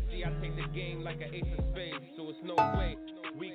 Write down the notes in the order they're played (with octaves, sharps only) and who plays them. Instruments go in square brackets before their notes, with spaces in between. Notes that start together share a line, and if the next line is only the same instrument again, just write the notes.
[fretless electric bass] D3 E3
[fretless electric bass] G#2 C#3 [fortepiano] E5 F#5 D#6 [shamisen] A5